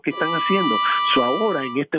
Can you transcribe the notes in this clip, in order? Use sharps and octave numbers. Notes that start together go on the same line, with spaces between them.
B5 D6